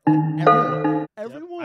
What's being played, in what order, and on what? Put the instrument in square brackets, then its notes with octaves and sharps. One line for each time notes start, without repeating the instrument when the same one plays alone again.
[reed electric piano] D#3 [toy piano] D#4
[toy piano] A4 C5 F5
D#4